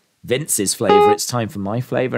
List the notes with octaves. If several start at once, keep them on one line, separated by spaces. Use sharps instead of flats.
G#4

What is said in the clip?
Vince's flavor. It's time for my flavor.